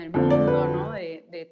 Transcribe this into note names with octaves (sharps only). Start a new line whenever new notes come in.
F2 D3 F3
D5
B4